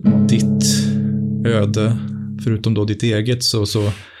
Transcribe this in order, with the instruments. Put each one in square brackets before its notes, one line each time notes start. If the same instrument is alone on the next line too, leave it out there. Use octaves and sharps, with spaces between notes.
[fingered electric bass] G#2 C#3 G#3 A3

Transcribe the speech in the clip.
ditt öde, förutom då ditt eget, så, så